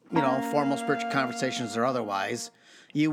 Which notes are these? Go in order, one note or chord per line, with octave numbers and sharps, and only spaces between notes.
A#3 C#4 F5 A#5